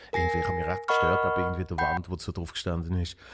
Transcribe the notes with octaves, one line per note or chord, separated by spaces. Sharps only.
A#4 G#5 A#6 C7
A#4 D#5 F#5 B5 C#6 F6
F#5 G5 B5 G6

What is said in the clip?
Irgendwie ich habe mich recht gestört, aber irgendwie der Wand, wo so drauf gestanden ist.